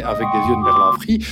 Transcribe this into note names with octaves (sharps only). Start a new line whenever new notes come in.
D#5 D#6
F#5 G5 C6 C#6
F#4 C6 D6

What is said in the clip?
avec des yeux de merlan frit